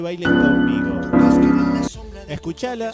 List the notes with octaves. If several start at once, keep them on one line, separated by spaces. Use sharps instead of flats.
C#2 C#3 F3 B3 D4 F#6
C#2 C#3 F3 B3 D4